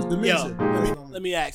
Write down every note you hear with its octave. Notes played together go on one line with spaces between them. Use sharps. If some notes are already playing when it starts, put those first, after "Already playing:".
Already playing: F3 A#3 F4 G#4
A#2 G#3 D#4 G4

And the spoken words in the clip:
Dementia? Dementia. Yo, let me I'm- let me ask.